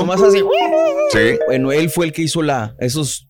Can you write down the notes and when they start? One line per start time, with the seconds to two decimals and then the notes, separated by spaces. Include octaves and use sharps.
0.17 G4
0.61 E4 F5
1.12 A4 A#4 C5
1.41 D#5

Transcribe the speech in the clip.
Nomás hace. Sí. Bueno, él fue el que hizo la. Esos.